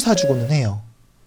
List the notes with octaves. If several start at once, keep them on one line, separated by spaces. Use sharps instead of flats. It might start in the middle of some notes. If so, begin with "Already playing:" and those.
C#5